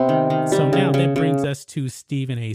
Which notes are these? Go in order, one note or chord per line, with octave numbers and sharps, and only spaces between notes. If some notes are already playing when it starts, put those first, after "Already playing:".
Already playing: C3 B3 C4 C5
D#3
D#3
G3
C#3
C#3
C#3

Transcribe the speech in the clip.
So now that brings us to Stephen A.